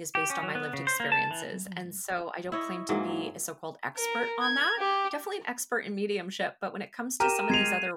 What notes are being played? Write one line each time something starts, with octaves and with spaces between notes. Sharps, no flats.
G4
C#4
F#3
B3
C#3
C5
A#3
A5
E3
E4 C#5 D#5
G#2 E3 F#3 A#3
A#4
G#6
G4
G4 A#4 A#5 D#7 E7
G#3 G#6 C7 D#7 F7